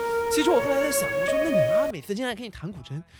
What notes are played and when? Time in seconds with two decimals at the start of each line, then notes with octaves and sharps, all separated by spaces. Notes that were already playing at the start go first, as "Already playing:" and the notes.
Already playing: A#4
0.51 C#5
1.28 D#5